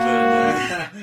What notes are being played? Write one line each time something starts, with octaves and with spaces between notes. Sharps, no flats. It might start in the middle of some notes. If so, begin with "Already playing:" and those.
Already playing: A#3 F#4